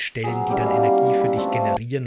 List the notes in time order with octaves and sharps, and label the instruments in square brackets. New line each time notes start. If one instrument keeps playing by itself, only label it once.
[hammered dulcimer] F#3 B3 G#4
E3 G3 C#4 G4
B2 A#3 G4 A#4
E4 B4 F#5
A3 C4 D4 F4